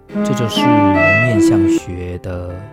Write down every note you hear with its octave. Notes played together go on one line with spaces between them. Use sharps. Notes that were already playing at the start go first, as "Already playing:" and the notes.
G#3
D4
E5
E4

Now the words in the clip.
这就是面相学的